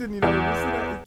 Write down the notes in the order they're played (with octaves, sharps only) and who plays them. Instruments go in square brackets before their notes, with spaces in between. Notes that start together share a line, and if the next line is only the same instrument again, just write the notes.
[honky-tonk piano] E2 E3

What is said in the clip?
and you know, it wasn't. A, it